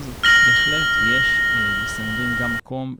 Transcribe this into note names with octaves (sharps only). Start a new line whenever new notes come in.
F6 A#6 F#7